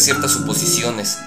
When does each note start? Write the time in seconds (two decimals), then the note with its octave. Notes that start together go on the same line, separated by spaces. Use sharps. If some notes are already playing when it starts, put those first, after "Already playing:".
Already playing: G2
0.11 F6
0.16 D3 E6
0.39 A1
0.62 F3